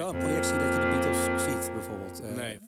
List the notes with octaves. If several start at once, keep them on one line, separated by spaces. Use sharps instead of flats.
F2 A#3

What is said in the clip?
wel een projectie dat je de Beatles ziet, bijvoorbeeld? Eh, Nee.